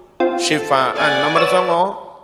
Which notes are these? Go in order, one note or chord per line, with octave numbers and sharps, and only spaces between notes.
C4 F4
A4
D5 F#5 G#5
B4 C#5 E6 E7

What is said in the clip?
syifaan, nomor songo